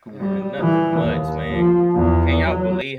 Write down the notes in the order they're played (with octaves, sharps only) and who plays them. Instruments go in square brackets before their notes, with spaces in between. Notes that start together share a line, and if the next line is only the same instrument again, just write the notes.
[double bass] G3
E3
D#2
F3
E2
F#3